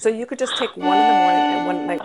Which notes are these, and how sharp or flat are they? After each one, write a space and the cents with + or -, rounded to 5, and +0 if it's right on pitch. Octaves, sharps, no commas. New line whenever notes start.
D4 +0 F#5 +5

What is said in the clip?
So you could just take one in the morning and one at night.